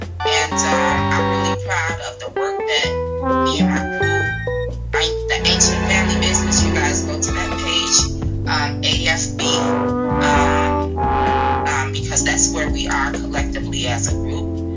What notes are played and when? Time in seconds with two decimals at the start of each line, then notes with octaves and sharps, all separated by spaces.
0.20 F#5 A5 D6
0.51 G3 C#4 A#5
3.23 C4
3.60 F#3 G5
4.02 A#6
5.33 F2 G#3 F#4 G#4 B4 A5
7.19 A5 C#6 D#6 E6
9.39 G#1 G2 B3
10.06 G2 D4
10.97 A#1 C3 G#5